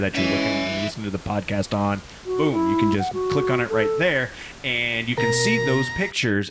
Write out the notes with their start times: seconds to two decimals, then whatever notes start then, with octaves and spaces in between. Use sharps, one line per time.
0.15 E3 G#3 C#4 E5 G#5
2.26 F#4
2.52 E4
2.99 F#5
3.13 F#4
3.69 A4
5.18 B2 A#4 A#5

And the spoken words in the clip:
that you're looking and listening to the podcast on, boom, you can just click on it right there, and you can see those pictures.